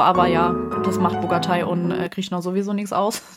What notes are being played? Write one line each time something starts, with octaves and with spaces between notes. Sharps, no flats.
E2 D#3 F#3 A3 C#6
D#6
G#2 F#3 A3 D#6
C6
A5
F#5
C3 E3 G#3
C3 F#3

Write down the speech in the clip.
Aber ja, das macht Bogatei und äh, Krishna sowieso nichts aus.